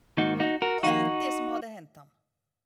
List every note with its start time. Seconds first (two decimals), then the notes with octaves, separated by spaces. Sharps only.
0.17 G#2 D#3 A#3 D#4 F#4
0.40 D#4 F#4
0.62 F#4 A#4
0.83 F2 D#3 A#3 D#4 F#4